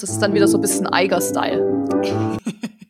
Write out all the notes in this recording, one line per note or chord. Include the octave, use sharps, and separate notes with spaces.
A2
E3 A3 E4 A4
C#3
G3 D4 G4 B4
C#3
G3 D4 G4 B4
C#3
G3 D4 G4 B4
C#3
G3 D4 G4 B4
A2